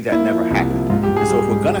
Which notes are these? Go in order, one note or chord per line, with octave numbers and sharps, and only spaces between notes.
A#3 E4
F3
C2
F3
G#2 F4
G4
G#2
G#4
G3
G#2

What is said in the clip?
that never happened. And so, if we're going to